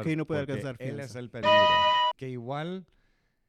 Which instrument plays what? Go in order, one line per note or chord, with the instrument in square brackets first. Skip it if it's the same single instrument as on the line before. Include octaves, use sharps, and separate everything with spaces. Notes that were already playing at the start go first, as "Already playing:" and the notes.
[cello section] D#5 [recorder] B5